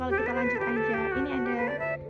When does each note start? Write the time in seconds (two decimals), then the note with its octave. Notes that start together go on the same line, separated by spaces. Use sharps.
0.09 G4
0.18 A4
0.26 B4
0.34 C5
0.43 B4
0.55 A4
0.59 G4
0.76 A4
0.94 G4
1.12 F#4
1.28 F#4
1.46 G4
1.57 B4
1.68 D5
1.79 E5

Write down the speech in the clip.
kalau kita lanjut aja? Ini ada